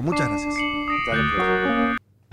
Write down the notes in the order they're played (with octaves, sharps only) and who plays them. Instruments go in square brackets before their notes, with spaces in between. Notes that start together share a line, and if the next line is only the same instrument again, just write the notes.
[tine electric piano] D4 [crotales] D6 C7
[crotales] C7 C#7 F#7
D#6 A#6 D7
[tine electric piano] D2 [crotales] F#6 G6 A6
[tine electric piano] F#3 F#4 A#4
A#3 C#4